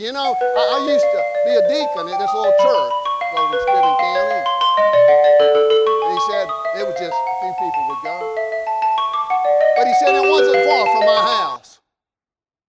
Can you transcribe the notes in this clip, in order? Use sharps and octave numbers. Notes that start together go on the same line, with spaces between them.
F#5
B4
D#5
C#6
D5
F5
F5
D5
D5
C5
A5
D6
G5
D#6
D5
B5
B5
B5
C#6
F5
C#6
B4
G5
C6
F5
C#5
F5
C6
C6
D#5
D5
F#5
D5
A4
A4
A4
C#6
G#5
C#6
E5
D#6
E5
C5
F5
A#5
F#5
F#5
A5
A5
C#6
F5
A4
E5
E5
A5
A5
C#6
D6
F#5
D5
D#5
F#5
F#5
G4
G4
B4
F5
F5
A5
D#5
C#6
C#6